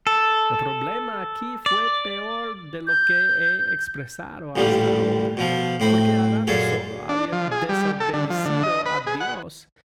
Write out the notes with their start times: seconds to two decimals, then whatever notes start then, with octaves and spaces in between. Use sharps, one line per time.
0.07 A4
1.66 D5
2.87 G6
4.56 A1 A#2 D3 G3
5.37 B2 F3
5.80 A2 C4 B5
6.47 F#2 A#2 G#4 A4
7.09 D4
7.32 F3
7.51 G#4
7.69 G3
8.00 A4
8.13 D3
8.30 F3
8.45 D3
8.63 D#5
8.86 B4
9.07 G#4
9.20 F#5